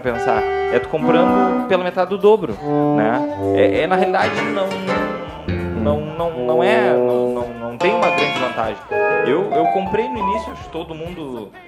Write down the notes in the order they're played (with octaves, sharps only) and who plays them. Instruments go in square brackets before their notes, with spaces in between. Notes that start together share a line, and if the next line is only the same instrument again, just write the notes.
[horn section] G4 F#5
[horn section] D#3 C#4 D#4 [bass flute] B3
[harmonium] D3
D4
G2
F#3
[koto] A2 G3 F4 G#4 F#5
A#3 D4 F#4 A#4
A#4
G3 G#3 C4 D4 A4
[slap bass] F2
[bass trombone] B2
[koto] F3
F4
C#5
E4
[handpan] G#4 A#4 D#5 [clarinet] G#5
[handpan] D#3 A4 B4
[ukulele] F5
G5
A5
B5
E5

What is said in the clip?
pensar. É tu comprando pela metade do dobro, né? É, é, na realidade não não, não, não é não, não, não tem uma grande vantagem. Eu, eu comprei no início, acho que todo mundo